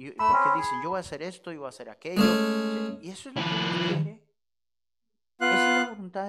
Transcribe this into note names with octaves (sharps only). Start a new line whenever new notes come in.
A3 B5 E6
C4 C#4
G#4
G#3 A3 C#4
F3 E4
B3 F4 F5 F#6